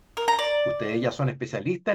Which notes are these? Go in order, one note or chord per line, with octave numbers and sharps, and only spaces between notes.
A#4
A#5
D5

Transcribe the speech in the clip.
Ustedes ya son especialistas